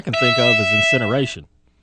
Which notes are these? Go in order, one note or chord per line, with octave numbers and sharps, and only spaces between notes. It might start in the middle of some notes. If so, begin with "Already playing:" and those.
E5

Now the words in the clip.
can think of is incineration.